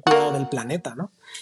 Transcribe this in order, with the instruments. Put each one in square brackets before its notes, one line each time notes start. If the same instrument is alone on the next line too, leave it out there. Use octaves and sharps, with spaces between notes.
[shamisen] A#3 F#4